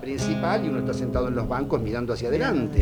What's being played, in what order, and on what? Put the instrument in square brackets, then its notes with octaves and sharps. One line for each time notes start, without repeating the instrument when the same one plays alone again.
[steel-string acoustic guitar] C3 G#3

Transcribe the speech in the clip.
principal y uno está sentado en los bancos mirando hacia adelante.